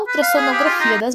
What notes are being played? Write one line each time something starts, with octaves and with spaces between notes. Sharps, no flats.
B4
F5
G#4
G4
F4
D#4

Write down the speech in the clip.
ultrassonografia das